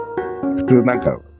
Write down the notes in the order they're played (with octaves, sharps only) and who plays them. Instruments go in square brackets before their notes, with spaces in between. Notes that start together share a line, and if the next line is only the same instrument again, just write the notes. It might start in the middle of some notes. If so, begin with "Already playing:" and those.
Already playing: [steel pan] A#4
F#4
C#4
F#4
F#4